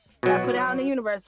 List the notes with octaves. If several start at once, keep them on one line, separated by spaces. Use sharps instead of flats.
B2 F#3
F#3